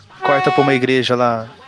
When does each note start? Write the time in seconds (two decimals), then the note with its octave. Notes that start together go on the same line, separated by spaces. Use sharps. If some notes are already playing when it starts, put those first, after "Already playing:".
0.23 F#4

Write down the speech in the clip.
Corta pra uma igreja lá